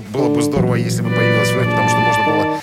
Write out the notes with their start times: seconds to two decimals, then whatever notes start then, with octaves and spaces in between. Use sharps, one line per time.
0.18 D3
0.56 F#1 A#2 E3 F#3
1.08 G1 B4 D5
1.65 A#1 D5 A5
2.26 D#3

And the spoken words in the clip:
было бы здорово, если бы появилась вновь, потому что можно было